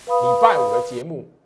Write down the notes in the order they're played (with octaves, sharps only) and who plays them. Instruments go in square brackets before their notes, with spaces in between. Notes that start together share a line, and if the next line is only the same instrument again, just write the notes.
[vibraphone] B4 F5 B5 D#6